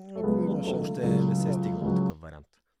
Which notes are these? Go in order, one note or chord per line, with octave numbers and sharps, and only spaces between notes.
A3
C#2 C#3 F#3 G#3 B3
A3
C#2 C#3 F#3
C#2 C#3 F#3